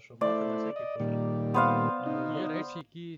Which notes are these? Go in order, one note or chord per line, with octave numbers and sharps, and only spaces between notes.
A3 E4 C5 D5
D#5
A#2 D#3 G3
B3 C5 F5
D#4